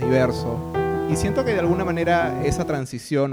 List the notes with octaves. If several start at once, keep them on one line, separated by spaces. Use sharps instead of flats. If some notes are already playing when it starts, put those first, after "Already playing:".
E2 A4
E2
E2
E2
E2 G4
E3
E2
E2
E2
E2
E3
E2
C3 F#4
E2
E3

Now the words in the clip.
diverso. Y siento que de alguna manera esa transición